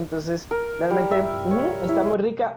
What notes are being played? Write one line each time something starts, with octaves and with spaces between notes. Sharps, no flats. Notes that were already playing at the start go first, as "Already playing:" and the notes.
A#4
G3
E5
C#5
E4